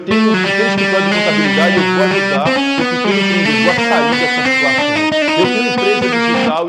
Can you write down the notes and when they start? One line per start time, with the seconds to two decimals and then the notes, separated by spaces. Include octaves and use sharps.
0.11 A3
0.34 F#3
0.44 G3
0.78 G3
1.11 G#3
1.45 G3
1.77 F#3
2.11 G3
2.46 C4
2.56 C#4
2.78 B3
3.05 G#3
3.11 G3
3.45 A3
3.69 B3
3.78 A#3
4.12 B3
4.45 C4
4.78 D4
4.95 D#4
5.12 D#4
5.22 D4
5.28 D#4
5.45 B3
5.78 B3
6.02 B3
6.12 A#3
6.34 C4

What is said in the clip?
tenho um pequeno escritório de contabilidade, eu vou ajudar o pequeno empreendedor a sair dessa situação. Eu tenho uma empresa digital